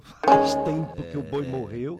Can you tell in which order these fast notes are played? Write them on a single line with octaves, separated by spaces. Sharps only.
D#3 C#4 G#3